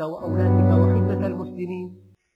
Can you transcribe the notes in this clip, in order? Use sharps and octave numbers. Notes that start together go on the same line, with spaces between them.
G2 F#3 B3